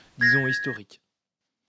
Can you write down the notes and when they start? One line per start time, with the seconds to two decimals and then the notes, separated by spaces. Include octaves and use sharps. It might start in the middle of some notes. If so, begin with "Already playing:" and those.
0.21 G#6 A#6